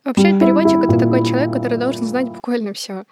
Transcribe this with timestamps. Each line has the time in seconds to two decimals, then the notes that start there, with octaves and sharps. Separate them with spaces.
0.17 G3
0.41 E4
0.65 E4
0.89 A#2
1.12 E4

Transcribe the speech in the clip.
Вообще, переводчик— это такой человек, который должен знать буквально все.